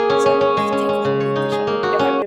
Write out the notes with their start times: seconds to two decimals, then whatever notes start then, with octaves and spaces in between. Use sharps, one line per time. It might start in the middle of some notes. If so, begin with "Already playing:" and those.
Already playing: A#3 G#4
0.10 C#4
0.26 C#4
0.41 C#4
0.57 G#3
0.72 C#4
0.89 C#4
1.05 C#3
1.20 C#5
1.36 D#4
1.52 G#4
1.67 A#3
1.83 F#4
1.99 C#4